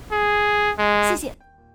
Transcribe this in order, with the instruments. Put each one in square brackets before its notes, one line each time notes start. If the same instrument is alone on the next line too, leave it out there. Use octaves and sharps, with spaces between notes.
[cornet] G#4
G#3